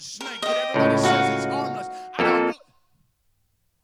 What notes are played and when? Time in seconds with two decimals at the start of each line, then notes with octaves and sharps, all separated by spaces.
0.21 A#4
0.42 G4 D#5
0.74 C#2 A2
1.03 D#4 F#4 F5
2.19 F2 A#3 A4